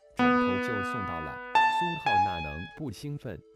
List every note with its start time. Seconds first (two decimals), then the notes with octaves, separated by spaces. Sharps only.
0.19 B3
1.55 A5
2.06 G#5